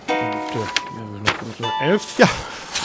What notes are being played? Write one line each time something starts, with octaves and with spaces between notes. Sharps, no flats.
D#4 F#4 B4 F5
B5
D5 A5 B5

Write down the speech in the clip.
Und, äh, hier noch F. Ja.